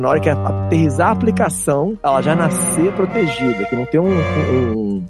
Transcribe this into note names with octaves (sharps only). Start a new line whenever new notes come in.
G2
F#2
G#2 B2 F3 F#3
A#4 F5
F#2 A#2 F3 C#5 D5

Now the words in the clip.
na hora que aterrizar a aplicação, ela já nascer protegida, que não tem um, um-